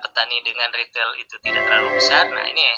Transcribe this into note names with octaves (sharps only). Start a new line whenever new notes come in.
D4 F4 G4 C5 C#5 E5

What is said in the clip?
petani dengan retail itu tidak terlalu besar? Nah, ini